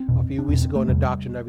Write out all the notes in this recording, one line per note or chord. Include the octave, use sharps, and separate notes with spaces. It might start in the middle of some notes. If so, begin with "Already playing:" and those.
Already playing: C4
E2 B2
D4
E2 B2 C4
C4
A3
E2 C3 G3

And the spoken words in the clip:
a few weeks ago in the doctrine of